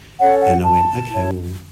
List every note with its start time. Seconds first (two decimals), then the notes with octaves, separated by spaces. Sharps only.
0.20 C#4 A4 C#5 F#5
0.42 F#5
0.65 A5
1.10 E4 C#5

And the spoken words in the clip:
And I went, okay, we'll,